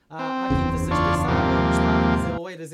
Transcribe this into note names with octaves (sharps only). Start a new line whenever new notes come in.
C4
F#1 E2 C#3
D4 F4 C#5
D#2 G#2 C3 F3 A#3